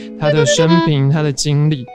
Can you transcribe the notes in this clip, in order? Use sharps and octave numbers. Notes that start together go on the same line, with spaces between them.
D5
A#4
D5
B4
E4